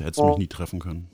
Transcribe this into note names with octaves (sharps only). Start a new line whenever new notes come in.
D3